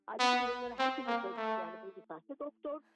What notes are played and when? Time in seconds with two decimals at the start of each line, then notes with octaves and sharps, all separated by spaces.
0.19 B3
0.79 C4
1.07 A#3
1.36 A3